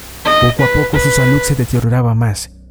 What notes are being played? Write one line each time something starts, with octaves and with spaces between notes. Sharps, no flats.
D#5
B4
B4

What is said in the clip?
Poco a poco su salud se deterioraba más.